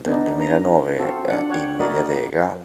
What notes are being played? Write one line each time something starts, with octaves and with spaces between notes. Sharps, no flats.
B3 D4 D#4
A#5
C4 F4 F#4 A4
D4 F#5
C#5 F#5 G5
A3 F#4 A#4 D5 D#5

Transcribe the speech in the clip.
nel 2009 eh, in Mediateca,